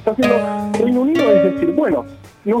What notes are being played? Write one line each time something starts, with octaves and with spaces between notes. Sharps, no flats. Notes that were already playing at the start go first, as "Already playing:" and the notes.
G#3 D#5
C#4 D5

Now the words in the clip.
está haciendo Reino Unido es decir, bueno, nos